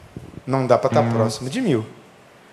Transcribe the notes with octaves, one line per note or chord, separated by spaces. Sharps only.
A#2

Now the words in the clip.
Não dá para estar tá próximo de mil,